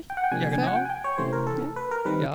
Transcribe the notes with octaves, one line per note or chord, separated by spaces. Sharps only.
G5
F#5
G5
C3 F3 A#3 D4 G#5
G#5
F#5
G5
G#5
G5
C#5
C3 E3 A3 C#4 C5
A#4
A4
B4
A#4
D#3 G3 C4 B4